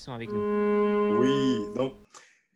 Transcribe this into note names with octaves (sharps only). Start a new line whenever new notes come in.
G#3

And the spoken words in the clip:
sont avec nous? Oui, donc